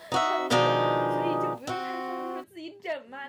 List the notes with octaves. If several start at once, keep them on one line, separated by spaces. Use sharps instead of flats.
D#4 F#4 E5
B2 D#3 F3 G#3 D4 D#4
C4 F#4